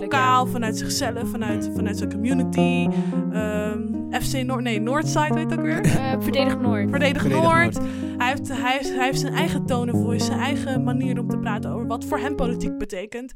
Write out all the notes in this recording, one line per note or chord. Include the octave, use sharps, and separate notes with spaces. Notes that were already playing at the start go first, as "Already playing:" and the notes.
Already playing: D#4 G#4
A#2
F#3
C#4
F#2
G#3
D#4
F#2
C#4
F3
F3
F#3
C4
F2
A#3
D#4
C3
A#3
D#4
C#3
A#3
D#4
G#2
G#3
C4
G#2
F3
G#3
F#2
C4
D#4
G#2
C#4
F#4
D#3
F#3
G#2
G#2
A#3
C#4
C#3
F#3
A#3
F#2
C#4
G#4
F3
C#4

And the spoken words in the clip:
lokaal, vanuit zichzelf, vanuit, Ja. vanuit zijn community. Ehm, FC Noord, nee, Noordside, weet ook weer? Eh, Verdedig Noord. Verdedig, Verdedig Noord. Noord. Hij, heeft, hij, heeft, hij heeft zijn eigen tone of voice, zijn eigen manier om te praten over wat voor hem politiek betekent.